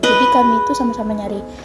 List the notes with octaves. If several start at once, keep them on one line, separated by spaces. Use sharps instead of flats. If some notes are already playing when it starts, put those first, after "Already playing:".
B4 D#5